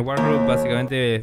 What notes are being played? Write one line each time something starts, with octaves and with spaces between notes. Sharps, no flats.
D#2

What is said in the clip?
Wargroup básicamente